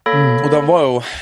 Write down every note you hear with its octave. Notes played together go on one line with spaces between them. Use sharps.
A#3 A4 C#5 B5 G#6 A#6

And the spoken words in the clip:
Mm. Og de var jo